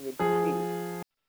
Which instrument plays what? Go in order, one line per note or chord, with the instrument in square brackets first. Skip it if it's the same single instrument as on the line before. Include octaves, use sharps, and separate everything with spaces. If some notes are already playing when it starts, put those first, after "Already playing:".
[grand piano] F3 [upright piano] G#4